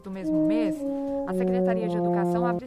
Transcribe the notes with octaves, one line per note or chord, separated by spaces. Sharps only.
D#4
C#4
F#3
F3